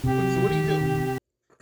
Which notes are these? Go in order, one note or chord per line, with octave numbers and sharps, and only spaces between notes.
C3 G4
F#3
F#3
D#3
D#3
C3
C3